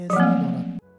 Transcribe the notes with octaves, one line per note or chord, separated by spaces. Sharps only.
F3 F#3 A3 A#3 C4